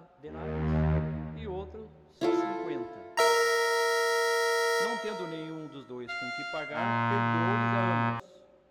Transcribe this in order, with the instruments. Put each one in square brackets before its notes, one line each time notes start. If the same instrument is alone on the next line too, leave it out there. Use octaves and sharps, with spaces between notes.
[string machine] D#2
[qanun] E4 F4 A4
[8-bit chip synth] A#4 E5 A#5
[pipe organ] F5
A#2